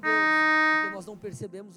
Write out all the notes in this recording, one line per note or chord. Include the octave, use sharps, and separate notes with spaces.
D#4